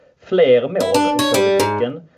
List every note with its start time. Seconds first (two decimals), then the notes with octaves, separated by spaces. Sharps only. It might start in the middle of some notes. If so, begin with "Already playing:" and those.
0.80 E4
0.94 D4
1.19 C#5
1.34 G3
1.59 G#2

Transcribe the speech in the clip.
Fler mål? Frågetecken.